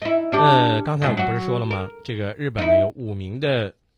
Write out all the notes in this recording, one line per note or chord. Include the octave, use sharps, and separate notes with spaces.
D#4 E4
C#4 D4 G4
G#2 B2 D#3
F#3 F#4
A#4
D#4 E4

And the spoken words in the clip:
呃，刚才我们不是说了吗？这个日本呢有五名的